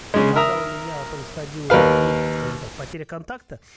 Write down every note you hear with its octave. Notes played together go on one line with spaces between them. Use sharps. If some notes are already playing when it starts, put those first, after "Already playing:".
C#3 G#3
A#4 E5 A#5 D#6
D#2 A#4 B4 F5